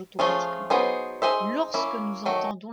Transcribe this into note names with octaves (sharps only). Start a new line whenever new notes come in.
F3 A3 C#4 F4 G#4
F#3 B3 D#4 G#4 C5
D#4 G#4 C5 E5
A#3 C#4 E4
D#3 F#3 A3